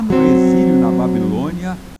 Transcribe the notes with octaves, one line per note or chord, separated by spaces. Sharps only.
F#3 C4